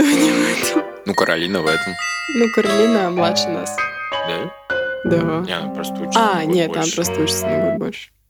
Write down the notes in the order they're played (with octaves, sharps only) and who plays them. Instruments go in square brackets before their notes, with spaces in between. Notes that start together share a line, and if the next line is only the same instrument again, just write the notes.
[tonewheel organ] F3 A#3 C4
F4 G4 B4 D5
[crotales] A#6
[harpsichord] F5 [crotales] C7
[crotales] D#6 B6 E7
[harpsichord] E4 C#5
[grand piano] G#2 C#5 D5 F#5 G#5 D7
D#6 G6 C7 C#7 D#7
C#5 D#5 G#5 B5 F#7
[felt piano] C5 F#6
D#1
[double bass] G3 C4
[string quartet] F#2 A#3
[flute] E5